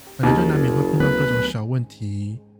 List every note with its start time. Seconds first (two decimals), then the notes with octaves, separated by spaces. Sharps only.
0.23 F#1 D#2
1.00 D2 F#3 B3 B4